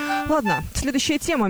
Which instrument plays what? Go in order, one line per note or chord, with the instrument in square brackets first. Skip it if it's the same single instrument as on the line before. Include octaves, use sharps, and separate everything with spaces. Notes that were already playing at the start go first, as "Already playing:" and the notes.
Already playing: [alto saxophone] D4
[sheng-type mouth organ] G5
A5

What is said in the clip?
Ладно, следующая тема.